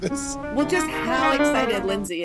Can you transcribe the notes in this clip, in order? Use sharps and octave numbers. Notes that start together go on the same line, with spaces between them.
G2 C#4
D3
F2 D4
C3 E3 D4
F2 D#4
C3 D#3 D#4
F#2 E4
D4
D#3 D#4
C#4
F#2 D4
D3 C4
A#3
F#2 B3
A#3
D3 A3